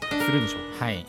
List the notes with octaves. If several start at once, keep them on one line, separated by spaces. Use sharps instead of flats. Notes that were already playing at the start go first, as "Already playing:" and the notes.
D#5
D4
A#4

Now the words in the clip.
するんでしょうか？はい。